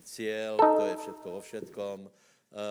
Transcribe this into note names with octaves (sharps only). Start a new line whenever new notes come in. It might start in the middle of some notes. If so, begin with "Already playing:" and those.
D#4 A4